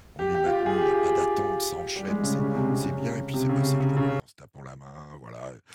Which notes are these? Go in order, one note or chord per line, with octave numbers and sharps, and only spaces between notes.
G4
G4
F4
G4
G4
G#4
G4
G3
G#3
C#3
C#3
C3
C#3
C3
C#3
C#3
C#3